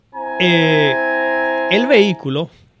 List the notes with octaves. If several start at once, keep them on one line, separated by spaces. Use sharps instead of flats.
C4 E4 G#5 A#5